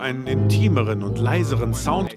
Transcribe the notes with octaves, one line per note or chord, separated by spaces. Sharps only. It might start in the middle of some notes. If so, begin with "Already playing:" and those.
G#1 G#2 C3 E3 A3
A1 A2
A#1 A#2
A2 E3 G#3 B3 E4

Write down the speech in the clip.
einen intimeren und leiseren Sound